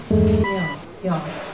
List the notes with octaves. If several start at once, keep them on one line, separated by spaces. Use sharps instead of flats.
E2 G2 G#3 A3
B5